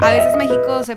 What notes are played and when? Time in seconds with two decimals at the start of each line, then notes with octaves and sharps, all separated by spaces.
0.02 D#5
0.18 E5
0.34 D#5
0.50 B4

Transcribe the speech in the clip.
A veces México se